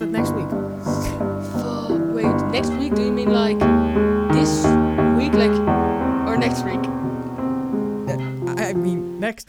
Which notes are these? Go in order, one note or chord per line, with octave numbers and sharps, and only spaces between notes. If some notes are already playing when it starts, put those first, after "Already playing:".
Already playing: E3
G1
G2
G1
G2
G1
E3
G1
D#2
G#3
G#3
D#2
G#3
D#3
D#2
D#2
G#3
E2
C4
B2
C4
B2
C4
G#3
C3
F3
F3